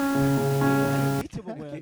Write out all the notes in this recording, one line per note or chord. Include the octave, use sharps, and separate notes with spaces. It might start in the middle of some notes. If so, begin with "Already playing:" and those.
Already playing: C#4
C#3
C#3
C#4
C#3